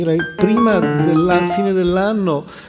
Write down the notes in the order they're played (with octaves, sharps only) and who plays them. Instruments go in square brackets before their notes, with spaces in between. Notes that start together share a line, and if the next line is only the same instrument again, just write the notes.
[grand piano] G6
G#3
C#6
A3
D3
D#3
D#6
F3
F5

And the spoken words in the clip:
prima della fine dell'anno